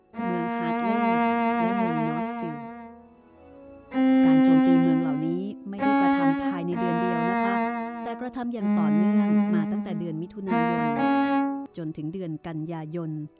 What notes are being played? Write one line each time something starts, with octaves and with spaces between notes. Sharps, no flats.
A#3
C4
C#4
A#3
G#3
A#3
C#4